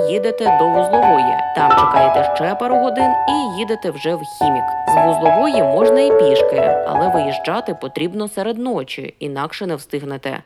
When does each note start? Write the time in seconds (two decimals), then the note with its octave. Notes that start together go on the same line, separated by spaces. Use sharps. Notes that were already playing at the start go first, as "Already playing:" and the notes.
Already playing: B4 D5
0.46 F#5 A5
0.74 D5 F#5
0.93 G#5
1.02 F#5 A5
1.59 F#5 A5
1.70 E6
1.77 B5 D6
1.96 E5 G#5
2.15 D5 F#5
2.72 D5 F#5
2.99 F#5 A5
3.28 G#5 B5
4.41 F#5 A5
4.88 A5
4.97 E5 G#5
5.25 E5 G#5
5.53 C#5 E5
5.81 A4 C#5
6.10 A4 C#5
6.38 B4 D5
6.58 E5
6.67 D5 F#5
6.95 G#5
7.05 F#5
7.14 E5 G#5